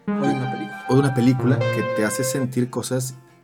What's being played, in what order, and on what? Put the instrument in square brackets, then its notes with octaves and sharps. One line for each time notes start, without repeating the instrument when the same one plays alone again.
[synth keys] G#3
G5
A#2
C5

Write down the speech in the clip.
O de una película. o de una película que te hace sentir cosas,